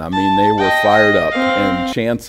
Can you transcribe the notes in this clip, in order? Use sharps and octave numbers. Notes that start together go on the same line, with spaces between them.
A5
D#5 G5
D#5
C4 F5